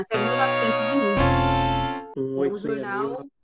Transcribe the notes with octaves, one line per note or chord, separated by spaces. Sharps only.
B2 D#4 C#5 F5
E1 A3 C4 C#4 F4 A4 F5